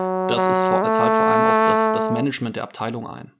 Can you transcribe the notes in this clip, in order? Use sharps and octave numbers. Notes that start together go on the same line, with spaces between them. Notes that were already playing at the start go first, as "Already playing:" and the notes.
Already playing: F#3
F#3
A3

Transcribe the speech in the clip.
Das ist vor, zahlt vor allem auf das, das Management der Abteilung ein.